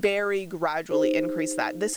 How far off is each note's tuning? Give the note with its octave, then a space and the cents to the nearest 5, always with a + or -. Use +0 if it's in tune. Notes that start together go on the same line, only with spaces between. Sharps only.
D#4 +0 G4 +45 C5 +0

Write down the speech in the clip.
very gradually increase that. This